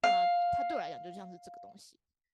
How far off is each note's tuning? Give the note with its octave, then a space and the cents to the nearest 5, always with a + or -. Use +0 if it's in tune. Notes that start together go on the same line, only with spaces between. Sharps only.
F5 +5